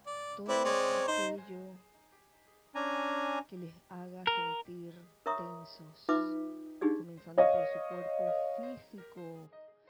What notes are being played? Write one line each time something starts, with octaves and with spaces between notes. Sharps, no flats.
D5
C4 E4 B4 D5
G#3 C#5 D5
D#4 C5
C#4 D4 G#5 A#5
A#4
A#4 C#5 E5 A#5 C#6 D#6
D#4 F4 B4 E5 B5 D6
D4 D#4 G4 G#4 D5
C#5 D#5 F5